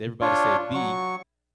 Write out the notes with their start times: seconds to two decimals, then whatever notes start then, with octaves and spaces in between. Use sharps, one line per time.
0.22 D4 F4 C#5
0.74 F#3 C#6